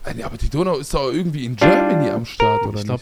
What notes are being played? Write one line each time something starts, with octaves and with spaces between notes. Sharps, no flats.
G3 D4 F4
A#4